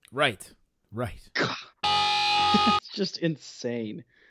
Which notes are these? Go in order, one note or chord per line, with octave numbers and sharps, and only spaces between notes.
F#4 G#4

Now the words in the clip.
Right, right. That's just insane.